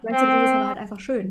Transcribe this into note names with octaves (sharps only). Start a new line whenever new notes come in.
C4